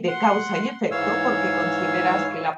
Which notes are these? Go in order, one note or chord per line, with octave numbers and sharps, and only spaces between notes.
F#5 C6
G#2 E3 C#5 F5 E6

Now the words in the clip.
de causa y efecto, porque consideras que la